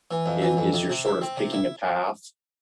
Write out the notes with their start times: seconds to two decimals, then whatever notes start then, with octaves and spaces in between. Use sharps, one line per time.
0.11 E3
0.26 F2
0.42 E3
0.57 F2
0.74 C3
0.90 C3
1.05 E4
1.21 C4
1.37 C3
1.53 E4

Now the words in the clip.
is, is you're sort of picking a path